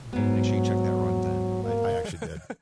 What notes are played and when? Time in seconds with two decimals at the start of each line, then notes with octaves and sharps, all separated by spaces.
0.13 G#2 F#3 B3
1.63 A#3